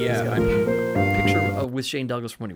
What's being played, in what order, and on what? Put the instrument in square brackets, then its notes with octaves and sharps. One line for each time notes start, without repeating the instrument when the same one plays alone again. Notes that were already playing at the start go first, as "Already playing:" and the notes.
Already playing: [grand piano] D#4 G4 [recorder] A#4
[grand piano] A#2
[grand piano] F3 [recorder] A#4
[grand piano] A#3 [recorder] C5
[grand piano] G2 [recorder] F5
[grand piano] G2